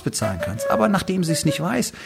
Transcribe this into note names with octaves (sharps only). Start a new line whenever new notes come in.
E5
D5
C#5
D5
C#5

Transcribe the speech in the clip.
bezahlen kannst. Aber nachdem sie es nicht weiß,